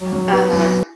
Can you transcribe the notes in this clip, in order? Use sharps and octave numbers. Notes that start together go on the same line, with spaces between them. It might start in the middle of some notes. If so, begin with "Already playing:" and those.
Already playing: F#3
F#3
B3
F#3